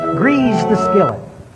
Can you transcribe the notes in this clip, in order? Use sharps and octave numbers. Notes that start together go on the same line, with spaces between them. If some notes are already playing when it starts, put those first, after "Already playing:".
Already playing: E2 E5
C3
C3
A3 G5
F#3 F#5
F#2 E5